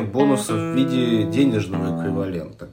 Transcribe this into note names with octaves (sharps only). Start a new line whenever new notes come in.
G#3
E3
E2